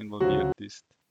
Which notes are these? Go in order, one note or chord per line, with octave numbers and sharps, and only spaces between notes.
D2 C#3 F3 F#3 F#4